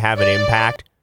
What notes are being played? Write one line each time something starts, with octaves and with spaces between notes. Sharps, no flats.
D5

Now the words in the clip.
have an impact.